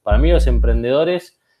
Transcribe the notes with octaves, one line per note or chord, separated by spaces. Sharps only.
A1